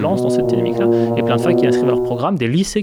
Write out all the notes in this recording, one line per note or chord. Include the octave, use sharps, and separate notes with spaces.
B2
A#2
A#2
A#2
B2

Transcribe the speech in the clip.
lance dans cette dynamique-là et plein de facs qui inscrivent à leur programme, des lycées